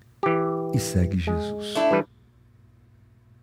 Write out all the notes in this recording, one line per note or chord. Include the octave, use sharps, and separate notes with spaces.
E3 G4
G#3
A3 D4 E4
E3 G3 B4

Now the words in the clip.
e segue Jesus.